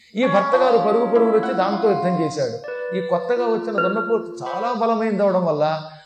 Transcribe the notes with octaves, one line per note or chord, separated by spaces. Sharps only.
C#4
F3
E4
F#5
F4
B4 D5
F4
B4
C5 B5